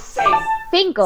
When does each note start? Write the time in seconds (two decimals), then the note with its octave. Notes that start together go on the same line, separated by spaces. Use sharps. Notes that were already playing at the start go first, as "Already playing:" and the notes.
0.19 G5
0.26 D6
0.33 A5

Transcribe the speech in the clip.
Seis. Cinco.